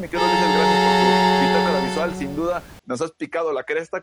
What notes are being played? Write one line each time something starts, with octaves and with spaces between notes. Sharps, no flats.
F#3 G#4 A4 F5 A#5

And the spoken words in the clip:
Mi querido Ulises, gracias por tu bitácora visual, sin duda nos has picado la cresta,